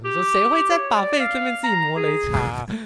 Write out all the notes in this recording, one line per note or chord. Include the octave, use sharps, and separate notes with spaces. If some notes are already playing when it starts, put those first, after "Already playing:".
G4
C#5
D5
F5
A#5
G#4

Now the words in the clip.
你说谁会在 buffet 这边自己磨擂茶、啊？